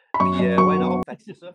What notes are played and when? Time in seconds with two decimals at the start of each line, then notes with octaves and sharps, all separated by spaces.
0.14 B5
0.20 F#2 C#6
0.39 F#2
0.58 F#3 C#6
0.77 B3